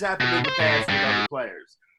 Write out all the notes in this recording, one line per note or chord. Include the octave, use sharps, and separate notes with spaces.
B2
C5 C#5
A2
G2 G3
G#2